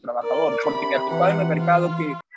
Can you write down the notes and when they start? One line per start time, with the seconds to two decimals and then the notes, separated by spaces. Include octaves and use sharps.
0.23 A#4 D5
0.65 C3 B5
1.11 E3 F#5
1.57 F4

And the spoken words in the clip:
trabajador, porque me ha topado en el mercado que